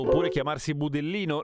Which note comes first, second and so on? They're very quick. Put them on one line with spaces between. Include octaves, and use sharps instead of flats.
A4 F#4 C5